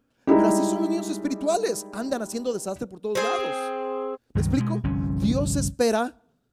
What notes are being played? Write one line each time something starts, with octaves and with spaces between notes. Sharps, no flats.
G3 G#3 D#4 E4 G4
C4 G#4
C#2 G2 D#3 F#3
B2 G#3
G1 C2 F3 C#4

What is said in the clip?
Pero así son los niños espirituales. Andan haciendo desastre por todos lados. ¿Me explico? Dios espera